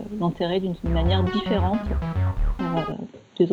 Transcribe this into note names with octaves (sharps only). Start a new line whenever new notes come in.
C2
F#2
F#4
F#3
F2
G#3
C2
E3
F#2
D1
C4
G#4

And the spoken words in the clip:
l'enterrer d'une manière différente des